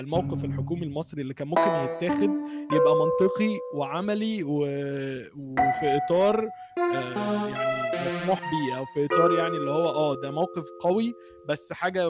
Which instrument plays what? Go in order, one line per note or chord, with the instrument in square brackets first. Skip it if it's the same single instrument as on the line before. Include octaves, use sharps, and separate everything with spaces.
[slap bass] G1 C#3 C4 C#4
[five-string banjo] E3
[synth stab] D4
[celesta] B4 C#5 C6
[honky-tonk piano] F#5 B6
[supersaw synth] F4
G#3
E5
F3
A#5
[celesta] F4 A4 C5 D#6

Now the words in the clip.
الموقف الحكومي المصري اللي كان ممكن يتاخد يبقى منطقي وعملي و... وفي إطار يعني مسموح بيه أو في إطار يعني اللي هو آه ده موقف قوي بس حاجة